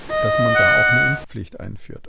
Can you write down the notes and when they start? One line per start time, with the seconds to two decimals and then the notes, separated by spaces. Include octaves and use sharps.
0.11 D#5
0.56 F#5